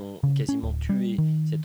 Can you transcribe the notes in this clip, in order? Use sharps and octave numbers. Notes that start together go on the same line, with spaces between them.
C#3
C#4
D1
G3
D#3